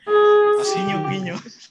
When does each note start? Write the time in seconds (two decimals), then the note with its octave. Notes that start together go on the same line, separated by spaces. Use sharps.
0.08 G#4
0.66 G4